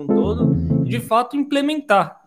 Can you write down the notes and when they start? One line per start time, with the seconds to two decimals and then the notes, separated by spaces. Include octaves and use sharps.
0.09 G#3 C4 F4 A4
0.24 E2
0.39 C#3 E3 A3 C4
0.55 E2
0.70 C#3 E3 A3 C4
0.85 B2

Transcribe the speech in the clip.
um todo e de fato implementar.